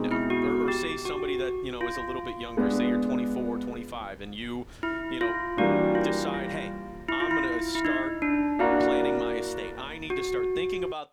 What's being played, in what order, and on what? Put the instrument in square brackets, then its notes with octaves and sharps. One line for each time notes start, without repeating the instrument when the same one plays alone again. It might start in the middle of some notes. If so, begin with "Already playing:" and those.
Already playing: [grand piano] B2 G#3 C4 D#4
[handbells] E4
F#4
G4
F#4
F4
[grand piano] G#3 B3 D4
[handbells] E4
F4
[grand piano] E3 G3 A#3 D4 [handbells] F#4
[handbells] F4
F4
E4
F4
E4
E4
D#4
D4
[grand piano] A#3 D4 F#4 A#4 [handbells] E4
[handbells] F#4